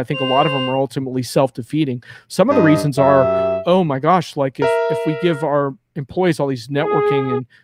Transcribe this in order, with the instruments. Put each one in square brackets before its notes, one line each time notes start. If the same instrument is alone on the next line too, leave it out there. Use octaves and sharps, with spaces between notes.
[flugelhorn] C5 [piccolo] F7
[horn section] G2 D4 D#5
F#2 G4 E5
[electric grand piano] A#4 E5
[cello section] G#4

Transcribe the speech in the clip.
I think a lot of them are ultimately self-defeating. Some of the reasons are, oh my gosh, like if if we give our employees all these networking and